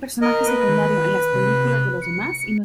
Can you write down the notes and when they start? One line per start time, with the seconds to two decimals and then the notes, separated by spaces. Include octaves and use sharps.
0.22 A#4 D#5
0.47 A#3 B4
0.68 D#3
1.33 C3
2.02 C#7